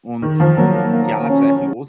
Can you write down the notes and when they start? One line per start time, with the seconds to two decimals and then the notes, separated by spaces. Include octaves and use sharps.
0.22 D#3
0.40 F3
0.58 F#3 A#3
0.94 A#3
1.29 C#4